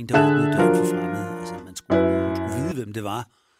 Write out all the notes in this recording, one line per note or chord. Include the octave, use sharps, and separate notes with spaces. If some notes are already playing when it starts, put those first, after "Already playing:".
D3 G#4 E5 A5 F#6 E7
F3 F#3 D4 F4 A#4
F#2 E4 B4